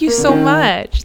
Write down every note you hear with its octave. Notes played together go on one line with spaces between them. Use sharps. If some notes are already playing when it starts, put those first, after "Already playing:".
A#3
D3
D#3